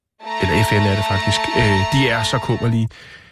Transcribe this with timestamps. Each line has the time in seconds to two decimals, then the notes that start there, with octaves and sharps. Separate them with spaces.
0.23 A3 A5 A#5